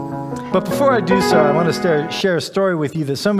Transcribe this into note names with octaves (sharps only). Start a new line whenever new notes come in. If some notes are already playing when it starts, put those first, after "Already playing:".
Already playing: C#3 E3 A3 G#5
C#3
B3
G#3
B2 C#5
B2
B3 B4
G#4
G#3 F#4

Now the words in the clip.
But before I do so, I want to share a story with you that some